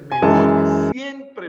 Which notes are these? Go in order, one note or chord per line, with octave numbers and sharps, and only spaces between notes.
G#5
F#2 E3 G#3 A5